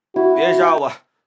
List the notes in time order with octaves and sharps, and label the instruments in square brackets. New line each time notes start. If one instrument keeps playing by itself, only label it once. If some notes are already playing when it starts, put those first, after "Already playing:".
[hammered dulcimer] E4 [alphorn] F#4
[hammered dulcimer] G4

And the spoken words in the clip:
别杀我，